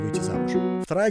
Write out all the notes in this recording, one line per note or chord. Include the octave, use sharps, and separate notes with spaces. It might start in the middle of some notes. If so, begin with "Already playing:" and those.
Already playing: D#3
F#3
B3
F#3